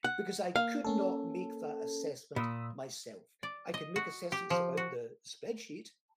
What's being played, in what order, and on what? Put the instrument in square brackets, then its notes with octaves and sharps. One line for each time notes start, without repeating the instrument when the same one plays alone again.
[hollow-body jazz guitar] F#5
[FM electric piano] A#3 [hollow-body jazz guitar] F5
[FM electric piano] A#3 C#4 A4
[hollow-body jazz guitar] A#2 [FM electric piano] B5 D#6 E6
[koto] D5
D#5
F#4
G4
F3
F#4